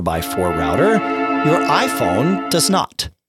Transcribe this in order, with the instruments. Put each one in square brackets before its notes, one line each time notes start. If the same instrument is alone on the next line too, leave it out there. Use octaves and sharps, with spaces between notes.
[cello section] C#4 E4 A4 F5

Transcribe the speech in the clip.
by four router, your iPhone does not.